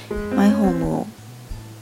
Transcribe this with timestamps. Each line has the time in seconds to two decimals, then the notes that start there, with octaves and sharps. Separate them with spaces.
0.11 G#3
0.31 C4
0.48 C#4
0.64 C4